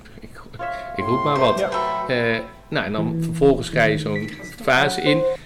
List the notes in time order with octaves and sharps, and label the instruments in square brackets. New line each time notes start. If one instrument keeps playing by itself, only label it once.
[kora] F4 C#5 E5
[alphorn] A2 [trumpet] C6
[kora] A3 G4 [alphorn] B4 [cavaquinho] C5
[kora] F#3 A3 [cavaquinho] E5 G5 [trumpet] B5
[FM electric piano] E3
D#3
B6
F#5
C5